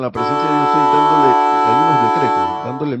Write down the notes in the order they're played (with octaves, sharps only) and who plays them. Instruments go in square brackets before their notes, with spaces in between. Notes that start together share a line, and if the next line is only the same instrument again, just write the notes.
[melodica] D4 E4 F#4 A4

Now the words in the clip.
la presencia de Dios soy dándole, hay unos decretos, dándole el